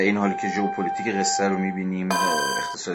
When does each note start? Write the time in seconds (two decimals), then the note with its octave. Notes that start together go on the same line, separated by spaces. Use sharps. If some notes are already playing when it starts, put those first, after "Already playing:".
0.16 G5
2.10 F4 B5 G6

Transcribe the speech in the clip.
این حالی که ژئوپلیتیک قصه رو می‌بینیم اقتصاد